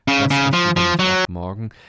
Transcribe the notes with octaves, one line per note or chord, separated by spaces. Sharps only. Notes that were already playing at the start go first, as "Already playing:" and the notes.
C#3
C#3
F3
F3
F#3